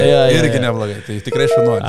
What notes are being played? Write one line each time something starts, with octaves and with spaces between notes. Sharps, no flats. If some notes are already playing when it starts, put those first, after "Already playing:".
Already playing: B4
A#4
E5